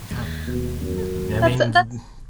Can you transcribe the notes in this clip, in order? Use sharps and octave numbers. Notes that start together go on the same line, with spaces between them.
D#2 G#3
B2
F#2
D#2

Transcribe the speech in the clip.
I That's- mean, that's-